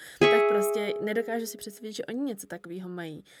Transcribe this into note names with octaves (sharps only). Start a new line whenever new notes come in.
G#4 E5 C#6